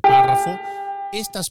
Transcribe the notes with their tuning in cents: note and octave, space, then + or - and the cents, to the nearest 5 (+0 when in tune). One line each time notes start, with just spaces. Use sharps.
G4 +25